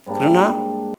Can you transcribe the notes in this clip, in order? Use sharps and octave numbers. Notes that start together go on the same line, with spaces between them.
G#2 G3 A#3 D4